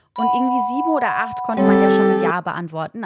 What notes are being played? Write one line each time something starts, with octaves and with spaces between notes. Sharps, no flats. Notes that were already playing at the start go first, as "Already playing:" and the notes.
F#5 B5
G3 C4 G4 A4 C#5